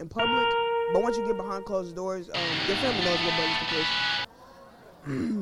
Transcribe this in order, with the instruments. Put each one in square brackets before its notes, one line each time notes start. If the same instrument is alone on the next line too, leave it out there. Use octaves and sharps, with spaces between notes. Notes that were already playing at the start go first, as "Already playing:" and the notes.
[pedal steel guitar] A#4
[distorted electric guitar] C#3 A#3
D#2 G#2
A3 B3
C#4 B4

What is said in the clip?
in public, but once you get behind closed doors, um, your family knows what buttons to push.